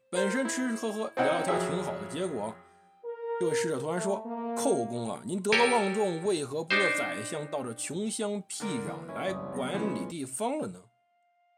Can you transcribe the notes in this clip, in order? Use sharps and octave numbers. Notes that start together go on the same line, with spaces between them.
A#4 C5
E4
C4 C#4 D#4 E4 F#5 G5
F2 F#3 G#4 E5
A#4
A3
A#3
G4 A4 A#4 C#5 G#5
D4 D#4 C5
D3 D4 A#4
E3 A#3
C#4 E4
F#1 C2 D#6
B3 A4 A#6
E3 G#3 C#4 F4 G#5 B5 B6